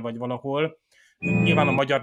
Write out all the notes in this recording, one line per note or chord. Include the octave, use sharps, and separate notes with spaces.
F2 A#2 G3 G#3 D#7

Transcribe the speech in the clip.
vagy valahol. Nyilván a magyar